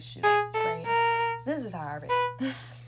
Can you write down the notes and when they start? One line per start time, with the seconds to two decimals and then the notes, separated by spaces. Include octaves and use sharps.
0.24 G#4
0.54 A4
0.86 A#4
2.09 B4